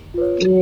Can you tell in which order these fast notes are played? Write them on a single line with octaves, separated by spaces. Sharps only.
F4 B4 C#5